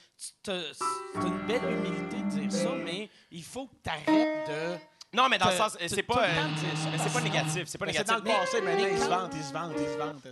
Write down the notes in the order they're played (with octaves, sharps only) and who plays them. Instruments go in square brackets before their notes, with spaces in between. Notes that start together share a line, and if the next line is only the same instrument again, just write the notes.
[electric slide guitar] F#4 G4 [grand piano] B5 D6 E6
[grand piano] A#1 G2 C#6 [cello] D4
[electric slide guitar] F3 G3 F4 [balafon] G4 A#4 C#5
[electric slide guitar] G3 G#3 D#4
[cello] E3 D4 [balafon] B4 C5
[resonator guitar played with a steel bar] D#4
[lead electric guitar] D3 D#3
[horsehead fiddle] C5 C#5
F#4 G4
A#3
C#4
D4 A#4